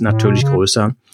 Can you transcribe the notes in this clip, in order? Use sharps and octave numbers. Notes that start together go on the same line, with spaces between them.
A2
B2
C#3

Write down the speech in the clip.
natürlich größer